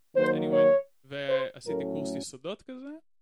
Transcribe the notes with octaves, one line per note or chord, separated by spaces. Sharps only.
D#3 F#3 A#3 C5
C#5
C5
A2 F#3 A3 C#4 A#4